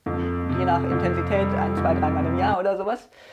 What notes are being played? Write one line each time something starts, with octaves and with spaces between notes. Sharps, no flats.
F2
C3
F2
G3
F2
C3